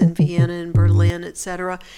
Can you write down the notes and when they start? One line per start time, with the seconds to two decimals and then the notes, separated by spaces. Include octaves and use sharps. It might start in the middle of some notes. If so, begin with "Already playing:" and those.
0.01 E3
0.19 D3
0.38 B2
0.75 G2